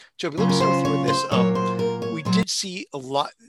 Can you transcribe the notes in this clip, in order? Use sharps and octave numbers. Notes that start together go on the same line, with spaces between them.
C#3 F#3 C#4 F4
A#4
C5
C#5
C5
A#2 F#3 A#3 C#5
C5
A#4
C#5
A#2 F#3 C5